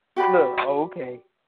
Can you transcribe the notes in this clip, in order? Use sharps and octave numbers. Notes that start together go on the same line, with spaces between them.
F#4 G4 D5 B5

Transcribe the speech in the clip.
look. Okay.